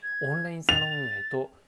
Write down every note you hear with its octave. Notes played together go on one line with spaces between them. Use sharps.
G#6
A6 F7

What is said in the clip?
オンラインサロン運営と、